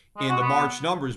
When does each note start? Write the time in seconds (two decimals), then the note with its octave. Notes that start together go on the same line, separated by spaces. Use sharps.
0.18 G#3
0.29 F#4
0.41 B3